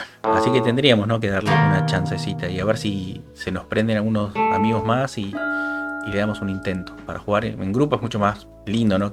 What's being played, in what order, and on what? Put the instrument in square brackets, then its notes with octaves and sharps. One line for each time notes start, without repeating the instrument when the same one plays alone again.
[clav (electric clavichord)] A2
[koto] B2 D#3 G3 A#3
[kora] A3
[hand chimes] D4 E5 F6